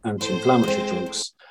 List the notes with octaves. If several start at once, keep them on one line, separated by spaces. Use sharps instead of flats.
A2 C5
G#3 C4
A2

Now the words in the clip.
anti-inflammatory drugs,